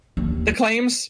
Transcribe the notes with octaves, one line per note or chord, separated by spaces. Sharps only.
D#2